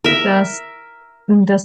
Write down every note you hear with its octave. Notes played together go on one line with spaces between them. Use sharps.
A#4 E5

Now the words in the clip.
das, das